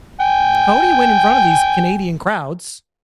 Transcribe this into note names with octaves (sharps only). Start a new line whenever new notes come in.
G5 G#5